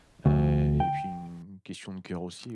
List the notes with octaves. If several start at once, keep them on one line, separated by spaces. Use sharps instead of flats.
D2
G5